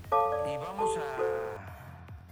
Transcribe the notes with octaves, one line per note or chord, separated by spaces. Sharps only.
A4 C#5 F5 A5 D6
D5
G4 A4 A5
F#4 A4 C5